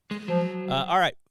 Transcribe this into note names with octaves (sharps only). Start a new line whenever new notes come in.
G#3
F3 F#3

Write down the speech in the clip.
Great. Uh, all right.